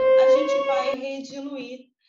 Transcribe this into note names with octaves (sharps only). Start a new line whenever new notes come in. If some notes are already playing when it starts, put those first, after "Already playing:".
Already playing: C5
C#5